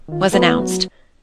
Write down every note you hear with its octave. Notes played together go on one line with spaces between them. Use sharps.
D#3 F4
A3 B3 E4 B4
F#3 F#4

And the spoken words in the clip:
was announced.